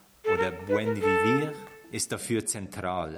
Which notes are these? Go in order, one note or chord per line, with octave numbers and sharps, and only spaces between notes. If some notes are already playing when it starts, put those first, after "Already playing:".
A4
A#4
B4
A#4
A4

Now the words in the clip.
oder Buen Vivir ist dafür zentral.